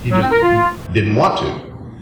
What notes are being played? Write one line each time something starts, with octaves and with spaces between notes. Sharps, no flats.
F#3
C4
A#4
F4